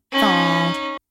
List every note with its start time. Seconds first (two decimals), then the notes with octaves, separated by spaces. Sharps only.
0.12 C#4 D#4